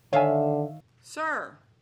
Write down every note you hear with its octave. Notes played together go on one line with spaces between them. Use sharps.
D3 D#3 C#5 E5 F5 G#5